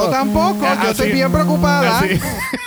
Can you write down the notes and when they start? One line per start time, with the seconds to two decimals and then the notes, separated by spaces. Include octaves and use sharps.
0.20 G#3
1.00 F3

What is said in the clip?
Yo tampoco. Eh, yo así- estoy bien preocupada. Así,